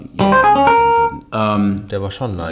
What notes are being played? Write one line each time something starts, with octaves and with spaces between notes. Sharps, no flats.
G3
C5
G#4
C#4
A#4